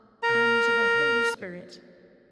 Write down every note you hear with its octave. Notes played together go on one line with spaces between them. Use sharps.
A#4 A#5